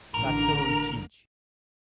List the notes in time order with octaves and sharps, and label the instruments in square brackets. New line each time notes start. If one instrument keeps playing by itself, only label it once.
[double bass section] A1 D3 [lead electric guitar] A#4